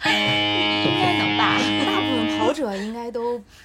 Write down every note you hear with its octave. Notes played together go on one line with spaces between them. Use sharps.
D#4 G#4